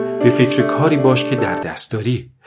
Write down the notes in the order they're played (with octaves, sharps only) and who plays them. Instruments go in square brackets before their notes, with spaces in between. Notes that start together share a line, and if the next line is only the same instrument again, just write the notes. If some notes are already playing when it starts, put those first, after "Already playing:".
Already playing: [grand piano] B2 A3 [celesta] G4
[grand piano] D4
A3
D4
A4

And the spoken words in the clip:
به فکر کاری باش که در دست داری.